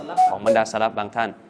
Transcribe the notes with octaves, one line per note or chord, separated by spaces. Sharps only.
F#5
C#5